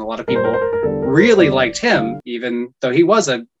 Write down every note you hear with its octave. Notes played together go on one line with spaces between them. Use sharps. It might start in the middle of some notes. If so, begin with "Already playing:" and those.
A#2 G3 A#4
C5
A#4
C5
A#4
A#4
E2 D3 G3 A4
A#4
A#4
C5
E2 D3 G3 D5
D3 G3 F5